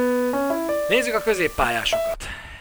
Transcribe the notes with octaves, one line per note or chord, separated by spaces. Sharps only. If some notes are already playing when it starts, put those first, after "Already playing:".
Already playing: B3
C#4
E4
D5
E5